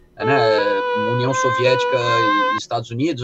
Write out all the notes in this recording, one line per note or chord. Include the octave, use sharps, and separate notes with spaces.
A4
B4
C5
B4
C5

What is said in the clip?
né, União Soviética e Estados Unidos.